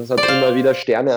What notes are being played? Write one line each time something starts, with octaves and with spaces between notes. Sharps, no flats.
D5
C5
F5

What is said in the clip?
es hat immer wieder Sterne